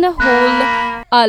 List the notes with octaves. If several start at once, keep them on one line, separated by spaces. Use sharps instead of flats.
A#3 B5 F#6 A#6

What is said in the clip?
the whole uh,